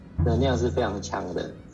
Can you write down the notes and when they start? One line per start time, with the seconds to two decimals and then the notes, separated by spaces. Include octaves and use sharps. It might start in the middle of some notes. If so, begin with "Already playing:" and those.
0.19 F2 D3 E3 F3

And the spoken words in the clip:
能量是非常强的。